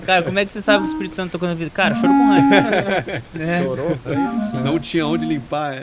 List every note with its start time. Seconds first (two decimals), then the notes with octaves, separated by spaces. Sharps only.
0.68 C#4
0.76 D#4
1.83 G#3
1.92 A#3
2.03 C#4
4.13 C#4
4.25 A#3
4.37 G#3
4.49 A#3
4.98 A#3